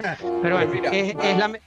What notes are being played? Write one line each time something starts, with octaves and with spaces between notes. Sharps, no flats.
F#2 F4
G3 G#3 D4 F#4 G#4 A4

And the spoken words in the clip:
Pero, Pero bueno, mira, es, ah, es la,